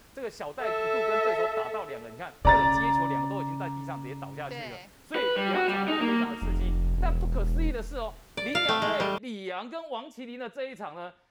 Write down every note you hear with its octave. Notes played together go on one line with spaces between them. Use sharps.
A4 E5
C#3 D5 A#5 A6
B4
G3
F#4
G3
D#4
A#3
F1
E1
D5
F5
A3
G#3
G3